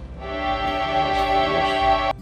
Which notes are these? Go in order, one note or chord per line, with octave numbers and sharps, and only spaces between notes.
D4 G4 C#5 E5 G5